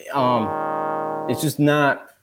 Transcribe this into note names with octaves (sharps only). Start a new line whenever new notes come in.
A#2 D#3 G#3 C#4